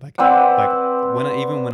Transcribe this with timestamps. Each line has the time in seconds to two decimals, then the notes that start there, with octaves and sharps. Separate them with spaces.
0.18 C4 B4 D5 F#5